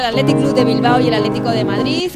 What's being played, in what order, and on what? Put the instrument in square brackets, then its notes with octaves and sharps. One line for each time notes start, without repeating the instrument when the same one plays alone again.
[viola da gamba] C#3 [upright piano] G#3
[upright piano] D#3
G#3
[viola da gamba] C3 [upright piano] C4
[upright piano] D#3
D#3
D#3
G#3
G#3
[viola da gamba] B2 [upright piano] D#3
[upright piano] D#3
C4